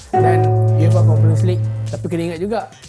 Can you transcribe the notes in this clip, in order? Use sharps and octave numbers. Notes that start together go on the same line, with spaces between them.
A2 F#4